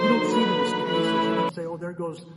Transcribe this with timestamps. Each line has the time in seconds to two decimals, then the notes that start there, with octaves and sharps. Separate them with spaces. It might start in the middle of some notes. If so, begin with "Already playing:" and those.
Already playing: D3 F#3 A#3 D#4 C5 C6
0.34 B4 B5
0.87 E3 A3 C#4 E4 B4 B5